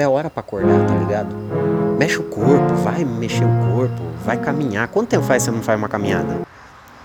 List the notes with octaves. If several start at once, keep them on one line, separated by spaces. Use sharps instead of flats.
G#2 F3 G#3 C4
C#3 E3 G#3
D3 F3 A#3
A#2 F3 A#3
B2 F#3 A#3
B2 G#3 C#4
C#3 F3 A3 C#4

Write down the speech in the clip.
é hora para acordar, tá ligado? Mexe o corpo, vai mexer o corpo, vai caminhar. Quanto tempo faz você não faz uma caminhada?